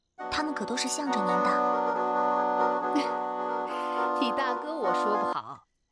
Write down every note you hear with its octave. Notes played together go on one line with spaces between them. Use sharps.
F#3 B3 D4 F#4 D#5 F#5
F#3 B3 D4 F#4 F#5 A#5
F#5 A#5
F#4 A#4
A#4
F#3 B3 D4 F#4 G#4
F#4
F#4
G#4
F#4 A#4
F#4
F#3 B3 D4 F#4 G#4
A#4
G#4
G#4
A#4
G#4
B3 D4 F4 G#4
F#4 A#4
G#4
B4
B3 D4 F4 F#4 A#4
D#5 F#5
F5 G#5